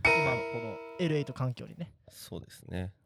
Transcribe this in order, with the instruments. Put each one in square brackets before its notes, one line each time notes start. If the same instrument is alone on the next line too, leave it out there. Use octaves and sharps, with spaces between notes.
[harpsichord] E4 A#4 [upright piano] C#7 D#7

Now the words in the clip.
今のこの L8 環境にね、そうですね。